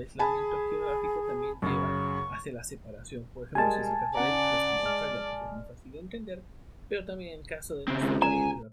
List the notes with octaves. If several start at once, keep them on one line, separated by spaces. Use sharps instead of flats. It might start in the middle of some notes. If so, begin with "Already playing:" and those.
G#4 G#5 A5 B5
F#2 C#3 C#6
G3 G#3 A#4 G#5 A5
C#3 D5 F#5 A#5
G#3 F6
C#3 C4
C#2
G#5 A#5